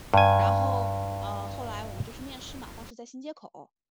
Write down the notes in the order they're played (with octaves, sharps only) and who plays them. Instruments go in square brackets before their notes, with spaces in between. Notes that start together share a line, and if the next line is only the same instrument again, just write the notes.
[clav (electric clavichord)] G2 G#5